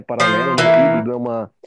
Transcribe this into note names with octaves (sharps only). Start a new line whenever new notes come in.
F3 C5
E3 A#3